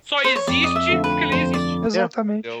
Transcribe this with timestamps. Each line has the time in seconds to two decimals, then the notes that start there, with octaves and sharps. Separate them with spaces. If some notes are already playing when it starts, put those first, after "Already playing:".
0.24 C5
0.36 C#5
0.47 F2 D5
0.64 D#5
0.76 E5
0.90 D3 F3 A3
1.04 B4
1.32 F2 C5
1.53 D5